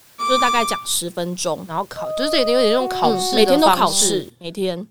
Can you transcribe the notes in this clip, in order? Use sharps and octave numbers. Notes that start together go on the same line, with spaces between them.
D6
D#5
F#4
G3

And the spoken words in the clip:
就是大概讲十分钟。然后考，就是这有点有点用考嗯试、每天都考试，，每天。